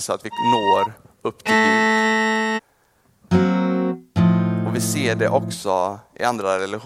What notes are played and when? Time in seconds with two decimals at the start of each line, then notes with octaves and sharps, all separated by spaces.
0.35 A#5
1.46 A3 A#6
3.31 F#3 A#3 C4 F#4
4.16 A2 F3 D#4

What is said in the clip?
så att vi når upp till Gud. Och vi ser det också i andra